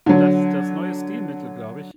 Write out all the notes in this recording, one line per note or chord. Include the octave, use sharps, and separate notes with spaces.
D3 F#3